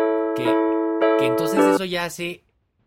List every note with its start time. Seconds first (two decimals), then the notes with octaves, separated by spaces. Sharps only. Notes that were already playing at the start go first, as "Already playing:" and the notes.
Already playing: E4 A4 C#5 E5
0.45 E4 A4 C#5 E5
1.01 E4 A4 C#5 E5
1.57 D4 G4 B4 D5